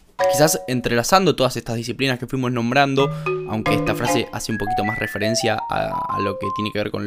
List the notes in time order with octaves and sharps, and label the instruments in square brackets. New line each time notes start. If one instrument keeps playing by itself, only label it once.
[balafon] C#5 F#5 B5
D#3
F#4
D#3 D4 B4 C5 F5
F4
D4 C5 F5 G#5 A5
[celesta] G#6
F#5
B6
A6
E5
G5
A#5
E5
B5
C6
C5
C6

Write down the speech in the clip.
quizás entrelazando todas estas disciplinas que fuimos nombrando, aunque esta frase hace un poquito más referencia a, lo que tiene que ver con